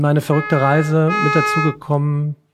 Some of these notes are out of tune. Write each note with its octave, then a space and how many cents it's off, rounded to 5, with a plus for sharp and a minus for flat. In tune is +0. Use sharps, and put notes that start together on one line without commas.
G#4 +25
G#4 +30